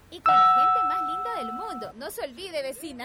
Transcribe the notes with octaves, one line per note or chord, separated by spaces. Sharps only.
F#5 E6